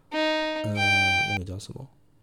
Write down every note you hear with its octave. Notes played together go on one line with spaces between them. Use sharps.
D#4
G5